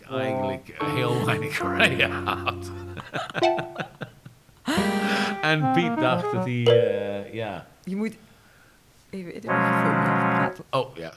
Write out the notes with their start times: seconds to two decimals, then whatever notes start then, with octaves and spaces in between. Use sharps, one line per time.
0.10 C3
0.80 D3 D#4 A4 C#6
1.60 F#2 F4
3.42 F4 E5 F#5 G5 A5
4.77 G3 G#3 A#3 G4
5.62 C4
5.82 A#3
5.97 D#4
6.09 F3
6.22 G#4
6.35 F#3
6.66 A#4 B4 D5
9.48 B2 F3 F#3 G#3 C#4